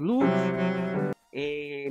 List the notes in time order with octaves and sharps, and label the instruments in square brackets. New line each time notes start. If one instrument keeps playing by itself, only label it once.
[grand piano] C3 G3 C4 E4 [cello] F#3
[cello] F#3
[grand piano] D3 G3 B3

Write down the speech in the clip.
luz, eh,